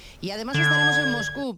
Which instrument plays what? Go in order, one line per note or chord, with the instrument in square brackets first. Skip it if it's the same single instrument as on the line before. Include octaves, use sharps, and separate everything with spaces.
[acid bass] D3 [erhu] G#6